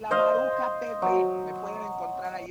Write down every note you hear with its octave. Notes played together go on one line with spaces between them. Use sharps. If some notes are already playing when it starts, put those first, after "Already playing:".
C5 D#5 F5
F#3